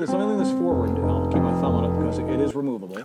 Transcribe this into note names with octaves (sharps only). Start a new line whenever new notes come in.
C4
C4
F1
F1
F2
F1
D#4
D#4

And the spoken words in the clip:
this. Let me lean this forward. I'll keep my thumb on it because it is removable.